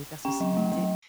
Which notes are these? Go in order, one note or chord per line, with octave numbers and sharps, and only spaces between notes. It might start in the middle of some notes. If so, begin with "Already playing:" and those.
C#4 G5
F#3
A3
F#3